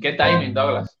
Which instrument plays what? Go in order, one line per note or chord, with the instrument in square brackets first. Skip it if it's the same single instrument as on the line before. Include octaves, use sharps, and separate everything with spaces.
[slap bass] G#2 G#3 C4 [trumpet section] C5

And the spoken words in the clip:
¿Qué timing, Douglas?